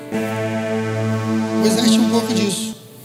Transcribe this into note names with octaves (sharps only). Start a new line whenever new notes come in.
A2 A3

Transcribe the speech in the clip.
Moisés tinha um pouco disso.